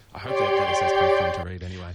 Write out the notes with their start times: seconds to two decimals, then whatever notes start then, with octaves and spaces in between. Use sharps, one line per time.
0.20 G4 C#5 D5 G5 C6 G6